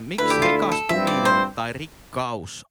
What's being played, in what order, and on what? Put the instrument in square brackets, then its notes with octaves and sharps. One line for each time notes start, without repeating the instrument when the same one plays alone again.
[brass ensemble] D2 D3 A3 E4 [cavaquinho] B4
[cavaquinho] G4
F4
A4
[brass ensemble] G2 F3 C4 E4 [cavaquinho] E5
[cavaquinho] D5
C5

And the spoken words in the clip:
miksi rikastuminen tai rikkaus